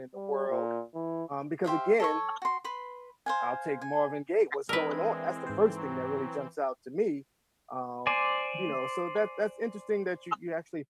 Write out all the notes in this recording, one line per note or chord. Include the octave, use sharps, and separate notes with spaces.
G3
A#2
E3
G4 C5 E5 F5
A4 C#5 C#6
F#4 C6
B4 B5 C6
C5 F5 G#5
G#5
E3 G#3 C4 D4 A#4 B4 E5
G#2 C5
F#3
C5 D5 G#5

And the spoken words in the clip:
in the world. Um, because again, I'll take Marvin Gaye. What's going on? That's the first thing that really jumps out to me. Um, you know, so that that's interesting that you, you actually